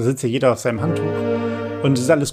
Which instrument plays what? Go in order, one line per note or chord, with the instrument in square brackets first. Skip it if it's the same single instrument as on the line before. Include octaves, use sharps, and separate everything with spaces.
[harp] G#2 [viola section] A#3 D4 A#4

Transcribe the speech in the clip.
sitzt ja jeder auf seinem Handtuch und es ist alles